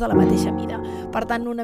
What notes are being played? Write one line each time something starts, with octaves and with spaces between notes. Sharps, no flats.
F2 D#3 F#3 A#3